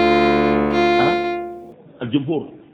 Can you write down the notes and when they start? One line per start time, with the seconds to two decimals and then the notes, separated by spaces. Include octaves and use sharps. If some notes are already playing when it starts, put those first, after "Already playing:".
Already playing: D2 D3 F4
0.71 F4